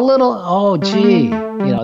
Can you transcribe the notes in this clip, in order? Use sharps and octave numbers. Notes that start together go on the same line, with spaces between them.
G3
A3
A#3
A3
G3